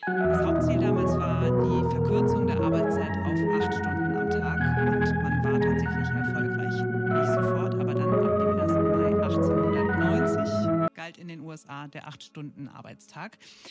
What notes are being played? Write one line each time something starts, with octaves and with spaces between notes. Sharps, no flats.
G#5
F#3 F#5
E2 E5
D#5
E2 E4
B2 D#4
F#3 E4
G#4
E2 C#5
E2 D#5
B2
F#3 B4
E2 A#4
E2
B2
G#3
F#2
F#2
E3 C#5
G#3 E5
G#5
F#2 A#5
F#2 A#5
E3
G#3
F#2 F#5
F#2
E3
G#3
E2
E2
B2 G#5
G#3
E2
E2
B2
G#3
E2 A#5
E2
F#5
B2
A#2
F#3
A#2
F#3
A#2
F#3
A#2 E5
F#3
C#5
A#2
F#3
A#2
F#3 C#5
G#3 D#5
F#2
F#2
E3
G#3
F#2
F#2 D#5
E3 C#5
B4
G#3 D#5
F#2 B5
F#2 A#5
F#5
E3 E5
G#3
G#2
G#2
E3